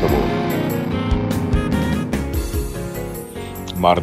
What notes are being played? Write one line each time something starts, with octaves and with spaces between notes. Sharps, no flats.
E2 A2